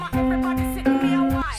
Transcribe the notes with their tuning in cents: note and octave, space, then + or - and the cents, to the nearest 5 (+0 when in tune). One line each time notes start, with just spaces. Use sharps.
C4 -20
C4 +45